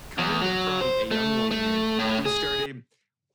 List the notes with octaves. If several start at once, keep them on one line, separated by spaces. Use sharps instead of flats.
E2
F#3
C5
A3
A3
A2
G#4